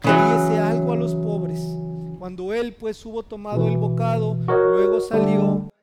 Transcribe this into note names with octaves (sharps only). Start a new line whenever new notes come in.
C#3 E3 F#3
B2 E3
F#4 A#4 C#5 D#5
D3 G3 A3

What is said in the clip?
que diese algo a los pobres. Cuando él pues hubo tomado el bocado, luego salió